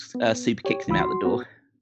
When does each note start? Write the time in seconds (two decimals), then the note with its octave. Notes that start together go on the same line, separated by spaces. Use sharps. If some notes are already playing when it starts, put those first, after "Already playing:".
0.15 B3
0.65 G4 C#5
0.88 C#2 E3 F4 B5 E6
0.99 F#4 C6
1.25 B3 F#4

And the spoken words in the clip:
uh, super kicks him out the door.